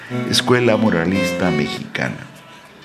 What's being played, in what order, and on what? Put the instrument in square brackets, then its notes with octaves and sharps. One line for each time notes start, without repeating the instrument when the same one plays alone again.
[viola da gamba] B2 A3
B3
F2 C5
F#4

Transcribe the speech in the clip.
Escuela Muralista Mexicana.